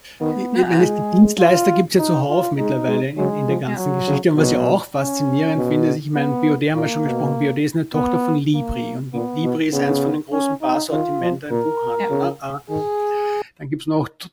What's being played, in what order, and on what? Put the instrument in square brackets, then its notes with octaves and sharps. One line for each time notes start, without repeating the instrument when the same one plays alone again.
[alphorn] D#3 [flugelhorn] B3
[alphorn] G#3 [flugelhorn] G#4
[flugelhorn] F4
D#4
F4
[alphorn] G#3 [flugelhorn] D#4
[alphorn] G#3
[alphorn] F#3 [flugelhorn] G#3
[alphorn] F3
[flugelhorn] F#3
[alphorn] C#3
[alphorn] B2 [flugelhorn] F#3
[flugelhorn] C#4
[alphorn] B2
[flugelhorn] B3
[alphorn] A#2 [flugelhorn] A#3
[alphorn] B2
[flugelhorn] B3
A#3
[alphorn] A#2 [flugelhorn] B3
[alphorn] B2
[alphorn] C#3 [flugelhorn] B3
[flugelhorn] C#4
D#4
[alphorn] D#3 [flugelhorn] F4
[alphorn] F3
[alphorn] A#2 [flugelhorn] A#4
[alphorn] C#3
[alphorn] D#3 [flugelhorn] G#4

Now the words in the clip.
ne, die Dienstleister gibt's ja zuhauf mittlerweile in, in der ganzen ja. Geschichte. Und was ich auch faszinierend finde, ist, ich meine, BOD haben wir schon gesprochen, BOD ist eine Tochter von Libri. Und Libri ist eins von den großen Barsortimenten im Buchhandel. Ne? Äh, dann gibt's noch